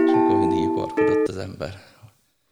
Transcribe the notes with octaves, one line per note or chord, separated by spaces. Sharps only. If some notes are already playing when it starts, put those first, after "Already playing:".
Already playing: B3 E4 G4
G5
A5
D#4 A4